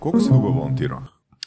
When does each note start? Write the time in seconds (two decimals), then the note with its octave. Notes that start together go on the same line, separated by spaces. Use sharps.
0.14 A#3
0.19 G#3
0.25 C#4
0.31 C3